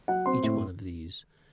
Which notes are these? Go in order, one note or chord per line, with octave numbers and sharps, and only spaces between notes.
F#3 F#5
C4 C6
A2